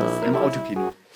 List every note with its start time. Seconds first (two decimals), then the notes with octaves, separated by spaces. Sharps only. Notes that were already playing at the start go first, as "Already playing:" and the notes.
Already playing: E4
0.22 A#4
0.33 E4 G4 A4
0.76 F#4 G#4